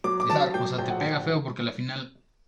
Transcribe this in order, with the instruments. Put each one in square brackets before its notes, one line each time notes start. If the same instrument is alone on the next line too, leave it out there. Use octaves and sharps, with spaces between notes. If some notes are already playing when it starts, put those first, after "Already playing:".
[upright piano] F#3 D6
D6
F#3 A5
F#3 G5
A#1 G5
F#5
A#1 G5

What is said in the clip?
Claro. O sea, te pega feo porque al final